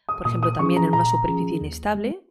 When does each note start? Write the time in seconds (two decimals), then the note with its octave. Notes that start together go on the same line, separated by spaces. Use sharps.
0.09 D#6
0.25 A#2 D#6
0.43 D#6
0.59 F3 C#4 F4 G#4 C#6
0.76 A#5
0.93 A#2 A#5
1.27 F3 C#4 F4 G#4
1.61 D#2
1.95 G#3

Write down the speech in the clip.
por ejemplo, también en una superficie inestable.